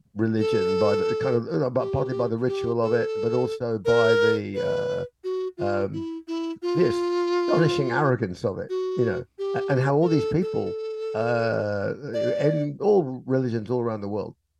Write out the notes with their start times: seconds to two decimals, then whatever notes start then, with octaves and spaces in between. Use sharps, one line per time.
0.40 A4
1.79 G4
2.48 G4
2.82 A4
3.85 A#4
4.55 B4
5.24 F#4
5.57 F4
5.93 E4
6.28 E4
6.62 F4
8.69 F#4
9.38 G4
10.01 A#4
10.07 A4
10.42 A4
12.14 D5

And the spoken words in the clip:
religion, by the kind of uh, but partly by the ritual of it, but also by the uh, um, the astonishing arrogance of it. You know, and how all these people, uh, and all religions all around the world,